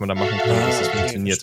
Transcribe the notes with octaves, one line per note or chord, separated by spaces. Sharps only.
F#4 A4 E5 F5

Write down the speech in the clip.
man da machen kann, ah, dass das okay, funktioniert.